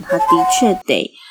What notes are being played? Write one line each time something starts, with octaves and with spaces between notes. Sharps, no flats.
C#5
A5
C6
F#5